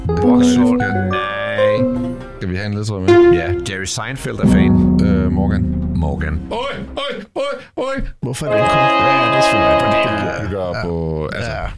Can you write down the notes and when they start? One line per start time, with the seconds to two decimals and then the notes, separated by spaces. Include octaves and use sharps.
0.09 G#4
0.24 B3
0.55 B3
0.80 F#5
0.95 F#3
1.11 D5
1.58 C5
1.78 B2
3.08 F4
4.43 D#2 B2 F#3 G#3
8.48 C#4 E4 G#4 C5 D#5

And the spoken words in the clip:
Vauxhall. Nej. Skal vi have en ledtråd med? Ja, Jerry Seinfeld er fan. Uh, Morgan. Morgan. Oj, oj, oj, oj. Hvorfor er det en kon... Ja, ja, det er selvfølgelig rigtigt. Fordi han bygger på altså, Ja.